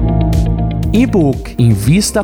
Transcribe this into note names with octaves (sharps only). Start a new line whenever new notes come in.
A1 E3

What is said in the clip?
E-book Invista